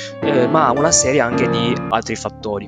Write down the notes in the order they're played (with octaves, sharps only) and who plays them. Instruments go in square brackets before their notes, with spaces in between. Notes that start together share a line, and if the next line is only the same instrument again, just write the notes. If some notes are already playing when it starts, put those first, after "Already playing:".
Already playing: [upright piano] C#5
C3 E3 A3
D5
C#3 F3 A#3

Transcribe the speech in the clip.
eh, ma una serie anche di altri fattori.